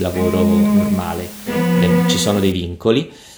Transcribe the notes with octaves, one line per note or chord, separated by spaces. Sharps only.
G#3
F3 B3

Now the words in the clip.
lavoro normale, ci sono dei vincoli,